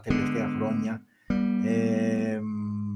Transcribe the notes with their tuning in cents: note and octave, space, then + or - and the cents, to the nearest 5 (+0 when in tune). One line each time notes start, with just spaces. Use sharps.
D3 +0 G#3 +0 B3 +10
G3 +0 B3 -45